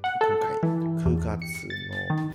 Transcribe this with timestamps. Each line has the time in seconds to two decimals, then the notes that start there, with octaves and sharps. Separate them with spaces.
0.04 F#5
0.21 A4
0.63 E3
1.06 E2
1.42 C#7
1.70 A6
2.10 D#3